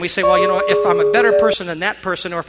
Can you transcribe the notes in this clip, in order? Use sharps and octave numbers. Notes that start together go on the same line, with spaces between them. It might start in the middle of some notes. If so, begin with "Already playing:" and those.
D5 C#6
G#4
D5
G#4
G#4
G#4
G#4
D5